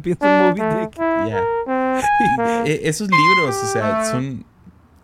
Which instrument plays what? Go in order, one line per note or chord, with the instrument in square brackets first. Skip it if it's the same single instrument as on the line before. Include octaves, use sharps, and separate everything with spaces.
[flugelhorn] D4
A3
E4
A#4
C4
G#5
A#3
[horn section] C6
G4
A3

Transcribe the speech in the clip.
pienso en Moby Dick. Ya. Y, e- esos libros, o sea, son.